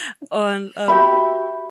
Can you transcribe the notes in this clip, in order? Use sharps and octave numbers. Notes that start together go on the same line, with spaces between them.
F#4 G4 E5 B5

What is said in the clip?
Und äh,